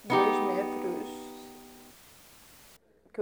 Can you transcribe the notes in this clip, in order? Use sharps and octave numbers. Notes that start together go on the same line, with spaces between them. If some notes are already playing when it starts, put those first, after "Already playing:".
B3 D#4 G4